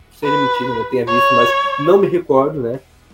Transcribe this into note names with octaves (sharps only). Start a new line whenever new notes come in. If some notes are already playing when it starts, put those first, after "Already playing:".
B4
C#5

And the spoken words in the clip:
seja mentira, né? Tenha visto, mas não me recordo, né?